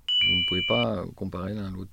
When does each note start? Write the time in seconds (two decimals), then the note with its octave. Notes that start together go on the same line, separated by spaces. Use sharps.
0.08 F#7
0.21 D7